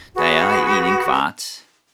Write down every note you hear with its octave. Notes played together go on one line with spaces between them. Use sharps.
F#4 G#4 B4